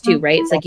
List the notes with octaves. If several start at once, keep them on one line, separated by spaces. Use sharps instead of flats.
A#3
E4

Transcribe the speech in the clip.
too, right? It's like